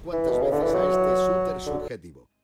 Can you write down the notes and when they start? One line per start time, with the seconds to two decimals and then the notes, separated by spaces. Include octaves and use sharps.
0.13 E3
0.30 B2
0.42 C#3
0.52 D3
0.63 E3
0.74 F#3
1.66 D3